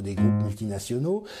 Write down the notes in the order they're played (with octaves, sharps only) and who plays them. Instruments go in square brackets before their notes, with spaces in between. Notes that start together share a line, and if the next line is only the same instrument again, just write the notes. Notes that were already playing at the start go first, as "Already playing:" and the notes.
[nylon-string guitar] G#2